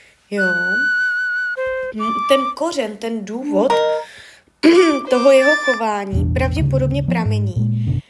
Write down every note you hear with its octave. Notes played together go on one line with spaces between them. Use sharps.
F#6
C5
D6
D4
A#4 D#5
D6
C5 D6
D6 A6
A1 E2 B2 D4
D2 G2 C#3
F3 B3
G#2
A#2 G#3
F#1 B2 D3